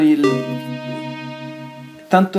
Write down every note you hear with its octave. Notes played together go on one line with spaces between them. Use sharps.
C#3 B3 D#4 G4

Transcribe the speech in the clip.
y el, tanto